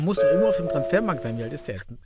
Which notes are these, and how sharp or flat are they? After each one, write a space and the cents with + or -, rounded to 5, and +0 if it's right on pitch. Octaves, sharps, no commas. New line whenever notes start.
A4 +0 C#5 +0
F4 +0 E5 +0